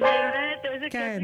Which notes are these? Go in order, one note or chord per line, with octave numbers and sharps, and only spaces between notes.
C5 D5 G#5 C6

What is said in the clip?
באמת, איזה כן.